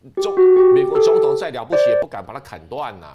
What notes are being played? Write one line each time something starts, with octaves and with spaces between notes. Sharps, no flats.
G4
F#4
G4
G4 A4
C5 D5